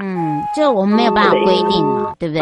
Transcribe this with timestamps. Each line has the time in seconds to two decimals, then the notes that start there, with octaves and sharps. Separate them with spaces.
0.16 G#5
0.92 G#3 F#4 G#4 A5